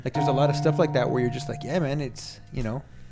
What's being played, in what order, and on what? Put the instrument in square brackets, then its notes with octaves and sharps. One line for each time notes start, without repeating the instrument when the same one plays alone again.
[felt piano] D3 F5 F#5 A#5